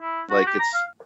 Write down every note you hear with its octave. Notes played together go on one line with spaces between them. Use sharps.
E4
F#4
G4
A#5
F5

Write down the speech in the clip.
like it's